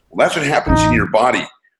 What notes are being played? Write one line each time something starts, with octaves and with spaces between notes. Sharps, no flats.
A1 E2 D#4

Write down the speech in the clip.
Well, that's what happens in your body